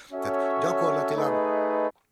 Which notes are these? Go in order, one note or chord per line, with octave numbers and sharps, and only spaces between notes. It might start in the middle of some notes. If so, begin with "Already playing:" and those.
C#4 F#4 A4 C#5 E5
A3 D#4 G#4 B4 D#5